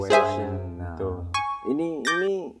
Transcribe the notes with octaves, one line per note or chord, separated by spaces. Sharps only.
G#4 C5 E5 G#5
G#5 C#6
D6 G6 A6 A#6